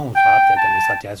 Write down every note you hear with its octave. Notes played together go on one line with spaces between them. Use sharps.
G5
A5